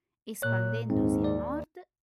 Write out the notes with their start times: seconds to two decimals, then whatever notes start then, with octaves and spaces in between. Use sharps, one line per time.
0.42 A#2 C#5 F#6
0.90 D#2 G#2 C4
1.24 D5